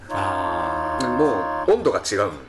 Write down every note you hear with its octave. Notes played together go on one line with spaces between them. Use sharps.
D#4 F4 C#5